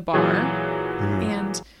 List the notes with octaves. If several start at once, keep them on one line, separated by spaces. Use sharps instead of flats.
A#2 E3 F#3 G#4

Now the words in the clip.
bar mm-hmm. and